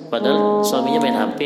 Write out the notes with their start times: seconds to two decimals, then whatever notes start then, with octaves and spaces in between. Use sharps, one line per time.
0.19 G#3
0.71 A#3